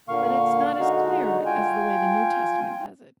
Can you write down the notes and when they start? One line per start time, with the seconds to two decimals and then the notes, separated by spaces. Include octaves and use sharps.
0.09 A#2 D3 A#3 F5 C#6
0.79 D3 G#3 D#4 F#4
1.46 F4 G5 G#5